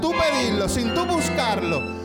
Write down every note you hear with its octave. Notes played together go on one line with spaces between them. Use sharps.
C5 C#5 G#5 B5 C6 D6
F#2
B3 C4 F#4 F6
F3 A#3 B3 E5 C7
E6